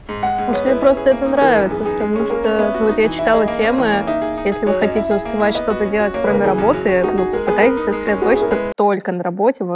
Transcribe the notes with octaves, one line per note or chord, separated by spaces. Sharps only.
G#2
G#3 F#5
G#2
B3 C#5
E4 B4
C#4
G#4
A#3
D#4
E3 A#4
F#2
B3 G#4
D#4 G#4
G#3
C#4 G#4
A#3 A#4
C#4
B3 E5
F#4
D#4
E3
E4 E5
G#4 D#5
A#3
C#4
E3
A#3
D#4 E5
G#4
D#4
G#4
F#3 C#5
F#2 D#5
E4 E5
G#4
A#3
E4
B3 D#5
F#4
C#4
F#4
A#3 C#5
B4
C#3 A#4
E3 G#4
F#2
F#3
C#4
D#4 F#4
F#4 G#4
G#3 A#4
B3 G#4
B3 A#4
D#4
G#3
C#4
B3 F#4
E4 G#4
A#4
G#3 B4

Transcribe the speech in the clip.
Вот тебе просто это нравится, потому что ну, вот я читала темы, если вы хотите успевать что-то делать, кроме работы, ну, пытайтесь сосредоточиться только на работе во